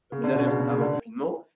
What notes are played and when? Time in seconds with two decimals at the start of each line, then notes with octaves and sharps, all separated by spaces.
0.12 C#3
0.24 D3
0.35 B2
0.47 C#3
0.58 B2
0.70 C#3
0.81 D3